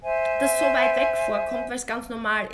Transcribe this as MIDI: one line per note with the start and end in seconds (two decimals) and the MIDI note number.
0.03 1.67 72
0.03 1.67 76
0.03 1.67 80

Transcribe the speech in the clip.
das so weit weg vorkommt, weil es ganz normal